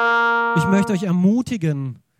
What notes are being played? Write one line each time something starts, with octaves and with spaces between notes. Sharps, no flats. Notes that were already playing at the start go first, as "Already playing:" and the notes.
Already playing: A#3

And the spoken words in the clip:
Ich möchte euch ermutigen,